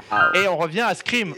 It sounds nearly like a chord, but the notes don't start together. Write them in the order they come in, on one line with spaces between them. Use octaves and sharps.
D#6 G6 F6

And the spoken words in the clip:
Et on revient à Scream.